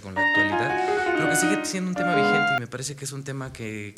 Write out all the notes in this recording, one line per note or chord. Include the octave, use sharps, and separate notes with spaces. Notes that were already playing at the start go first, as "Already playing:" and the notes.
D4 A#5
D#4
F4 G#5
F#4
G#4 F#5
F#4
F4
D#4
D4
D#4
D4 F5
G#3
B3